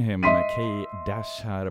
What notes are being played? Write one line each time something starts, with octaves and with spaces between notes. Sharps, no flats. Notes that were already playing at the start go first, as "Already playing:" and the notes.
D#5 E5 C6 B6 D#7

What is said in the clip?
Him, K-Dash här